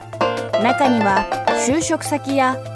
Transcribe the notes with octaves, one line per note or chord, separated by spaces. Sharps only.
A#3 D4 C5
F3 E5
F5
A#3 D4 G5
A5
F3 A5
G5
A#3 D4 A5